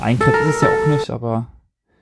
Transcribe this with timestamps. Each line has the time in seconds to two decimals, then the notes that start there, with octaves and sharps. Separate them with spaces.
0.21 A4
0.34 A#4
0.48 A#4
0.62 A4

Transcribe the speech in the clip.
Eingriff ist es ja auch nicht, aber